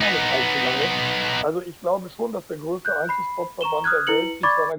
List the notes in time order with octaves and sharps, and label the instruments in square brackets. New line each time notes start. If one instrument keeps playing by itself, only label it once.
[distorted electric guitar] B3 D#4
[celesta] F#6 G6
B5 C7
A#5 C#6 E7 G7
D#6 F6 F#6 G#6
E4 B4 C#7 F#7
D5 B5 C#6 D6 G#6 A6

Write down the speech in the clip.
noch nicht allzu lange. Also ich glaube schon, dass der größte Einzelsportverband der Welt sich seiner